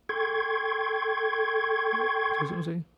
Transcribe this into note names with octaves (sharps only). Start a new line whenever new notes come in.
A4 G5 C6 C#6 G#6